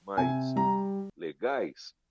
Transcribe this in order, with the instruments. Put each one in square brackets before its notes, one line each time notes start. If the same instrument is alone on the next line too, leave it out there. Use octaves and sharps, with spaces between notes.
[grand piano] C3 G#5
G3 A#5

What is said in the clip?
mais legais?